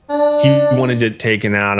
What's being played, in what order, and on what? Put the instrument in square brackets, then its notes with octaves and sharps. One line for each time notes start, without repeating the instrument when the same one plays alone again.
[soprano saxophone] D4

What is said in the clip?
he wanted it taken out.